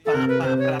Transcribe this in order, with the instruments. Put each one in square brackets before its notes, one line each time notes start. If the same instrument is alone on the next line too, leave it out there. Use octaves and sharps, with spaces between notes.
[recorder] A4
[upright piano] C3 [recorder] A#4
[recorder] B4
[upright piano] C3 [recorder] C5
[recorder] C#5